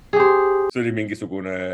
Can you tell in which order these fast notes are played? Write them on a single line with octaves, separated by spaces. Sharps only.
G#4 G4 C5